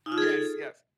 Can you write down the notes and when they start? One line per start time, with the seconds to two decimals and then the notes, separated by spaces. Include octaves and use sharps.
0.06 D#4
0.12 F4
0.18 G#4
0.23 A4